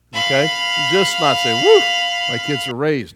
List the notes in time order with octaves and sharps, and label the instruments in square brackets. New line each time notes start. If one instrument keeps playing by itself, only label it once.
[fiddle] F5 B5